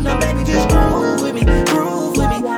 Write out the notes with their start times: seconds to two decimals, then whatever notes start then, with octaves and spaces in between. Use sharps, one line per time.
0.08 B3 C4 D#4 D#5
0.52 G#2 C#3 A3 B3
0.71 F3 E4
1.47 D#3 F3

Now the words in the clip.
Now, baby, just groove with me, groove with me.